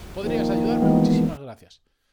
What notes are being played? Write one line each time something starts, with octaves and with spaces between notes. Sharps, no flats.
D#3 F3 A#3
E3 G#3 B3